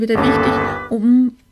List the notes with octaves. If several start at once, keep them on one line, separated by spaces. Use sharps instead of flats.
G1 D#2 A#3 C#4 A4 B4 D6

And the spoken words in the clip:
wieder wichtig, um